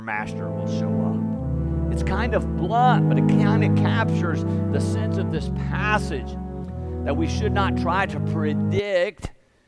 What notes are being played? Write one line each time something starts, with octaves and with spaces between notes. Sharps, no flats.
G#2 E3 A3 C4
D2 C3 E3
G#2 D#3 G#3 B3
G2 E3 A3
C#2 C#3 F#3
E2 B2 F#3 B3
G#2 D#3 G#3